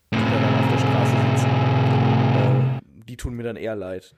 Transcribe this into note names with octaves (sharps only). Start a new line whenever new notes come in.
A2 C3